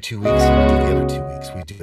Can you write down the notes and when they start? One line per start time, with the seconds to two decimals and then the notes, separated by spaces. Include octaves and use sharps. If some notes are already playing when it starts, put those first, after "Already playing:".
0.25 C#2 C#3 G#3 B3 F#4 D#5
0.41 F#5
0.57 C#5